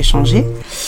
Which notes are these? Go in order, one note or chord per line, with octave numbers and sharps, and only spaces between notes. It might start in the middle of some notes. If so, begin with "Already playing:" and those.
A#2